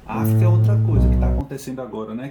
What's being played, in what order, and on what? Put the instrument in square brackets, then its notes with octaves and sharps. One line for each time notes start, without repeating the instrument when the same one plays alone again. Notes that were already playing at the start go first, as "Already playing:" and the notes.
[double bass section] A2
B1